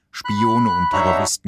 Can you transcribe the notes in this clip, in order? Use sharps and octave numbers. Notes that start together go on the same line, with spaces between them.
B5 F#6
D4 D#4 F#4 C#5 E5 A#5